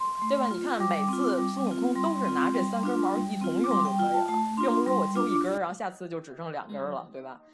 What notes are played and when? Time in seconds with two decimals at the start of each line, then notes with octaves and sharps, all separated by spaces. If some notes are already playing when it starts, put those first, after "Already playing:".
Already playing: C6
0.22 A3
0.51 F4
0.80 G3 D6
1.09 C4 F4
1.38 G3
1.67 C4 F4
1.95 G3 C6
2.25 C4 F4
2.55 G3
2.83 D4 F4
3.13 G3
3.41 C4 F4
3.64 D6
3.71 G3 C6
3.85 G5
3.99 F4 G5
4.14 A5
4.28 A3 A5
4.57 D4 F4 C6
4.87 G3 C6
5.15 D4 F4 D6